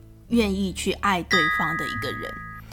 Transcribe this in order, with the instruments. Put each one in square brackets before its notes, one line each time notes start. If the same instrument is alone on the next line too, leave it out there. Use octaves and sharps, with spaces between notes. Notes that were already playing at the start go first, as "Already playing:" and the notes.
[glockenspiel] D#6 G#6 A#6 B6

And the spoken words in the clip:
愿意去爱对方的一个人。